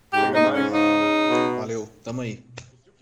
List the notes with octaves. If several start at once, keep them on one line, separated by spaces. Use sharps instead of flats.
G#2 G4
D#4
G#2
C#4
C#3 D#4
C#3
B2